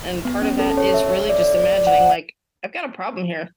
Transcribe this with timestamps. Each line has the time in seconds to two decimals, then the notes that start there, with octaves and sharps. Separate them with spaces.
0.25 B3
0.42 C#4
0.59 A4
0.77 C#5
0.94 E5
1.29 D5
1.64 D5
1.87 F#5